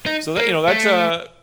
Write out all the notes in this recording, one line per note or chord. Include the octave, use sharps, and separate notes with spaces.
D#4
A#3
A3